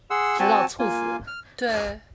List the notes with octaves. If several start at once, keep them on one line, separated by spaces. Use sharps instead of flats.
G#4 F#5 C6 E6
C4 F#4 G#5 A5
A#3 F4 G#5
F6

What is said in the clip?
直到猝死。对。